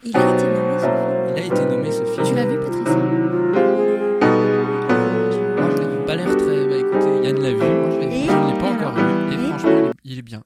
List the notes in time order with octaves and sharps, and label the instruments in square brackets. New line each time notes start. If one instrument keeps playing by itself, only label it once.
[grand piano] B2 F#3 B3 D#4 G4 [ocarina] C5
[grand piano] B2 F#3 A#3 C#4 E4
[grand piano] A#2 G3 C4 D#4 [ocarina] B4
[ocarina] A#4
[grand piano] C3 D#3 G3 [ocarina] A#4
[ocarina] B4
A#4
F4
[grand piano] C3 D#3 F#3 [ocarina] E4
[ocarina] E4
F4
[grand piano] G#3 C4 F4 [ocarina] G4
[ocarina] G#4
G#4
[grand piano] B2 G3 B3 D#4 [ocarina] A4
[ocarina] G#4
G#4
[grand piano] A#2 F#3 B3 [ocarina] A4
[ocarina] A4
G#4
[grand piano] C#3 E3 G#3 B3 D4
[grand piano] G3 B3 D4 F#4 A4 [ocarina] G4
[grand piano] G3 C4 D#4 G#4
E3 A3 C4
G3 A#3 D#4 G4
E3 G3 B3
[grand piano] A3 C#4 F#4 A4 [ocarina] E4